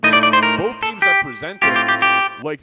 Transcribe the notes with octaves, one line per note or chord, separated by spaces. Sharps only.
A2 A3 D#4 D#5
D5
D5
C5
A#4
A4
G4
A2 A3 C4 F4 G4
G4
G4
G4